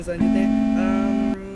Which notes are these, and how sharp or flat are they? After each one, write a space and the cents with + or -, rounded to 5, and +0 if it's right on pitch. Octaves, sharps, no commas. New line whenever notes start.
A3 -5 C4 +30